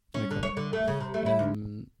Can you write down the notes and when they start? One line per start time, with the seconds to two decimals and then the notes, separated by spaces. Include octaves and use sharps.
0.14 C#4
0.31 D3
0.43 C#5
0.57 D3
0.73 A3
0.88 C#3
1.01 C3
1.14 A3
1.26 E4
1.39 D2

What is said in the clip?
d'accord. Euh,